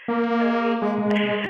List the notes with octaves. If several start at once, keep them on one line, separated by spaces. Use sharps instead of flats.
A#3
G#3